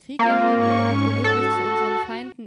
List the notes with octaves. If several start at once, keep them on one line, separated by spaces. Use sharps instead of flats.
A#3 C4 F4
G#2 C#4 C#6
F#4 A4